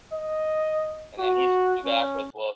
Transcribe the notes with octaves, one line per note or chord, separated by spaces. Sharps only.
D#5
F#4
C#4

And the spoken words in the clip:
and then he's back with, well,